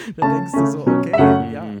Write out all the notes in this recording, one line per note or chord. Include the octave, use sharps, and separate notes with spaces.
C#3 A3 C#4 A5
C#3 A3 C#4
B2 F#3 C#4
E5
F#2 C#3 A3 C#4 F#5